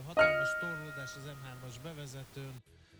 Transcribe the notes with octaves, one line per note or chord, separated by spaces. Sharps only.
D#5 F6 C#7